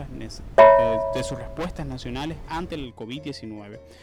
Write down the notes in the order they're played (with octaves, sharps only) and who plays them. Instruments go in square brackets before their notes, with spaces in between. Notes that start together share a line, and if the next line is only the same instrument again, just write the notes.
[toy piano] C#5 E5 A#5 B5